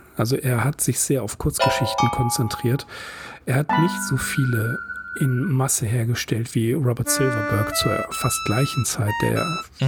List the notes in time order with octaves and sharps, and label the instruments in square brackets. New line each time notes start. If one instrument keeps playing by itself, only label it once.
[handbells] C5 C#5 E5 G5 A#5 B5
G#5 A#5 D6
[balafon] G3 B3 G5 [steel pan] A5 B5 [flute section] F6 F#6
[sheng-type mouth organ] D4
E5
E6
A#5
E6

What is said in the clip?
Also er hat sich sehr auf Kurzgeschichten konzentriert. Er hat nicht so viele in Masse hergestellt wie Robert Silverberg zur fast gleichen Zeit, der mhm.